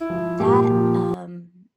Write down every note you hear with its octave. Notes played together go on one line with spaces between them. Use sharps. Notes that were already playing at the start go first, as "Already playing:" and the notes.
Already playing: E4
F3
A#2 G4
F3